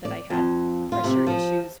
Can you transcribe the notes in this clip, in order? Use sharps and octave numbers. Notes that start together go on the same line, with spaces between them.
D5
F2
F4
C3
F3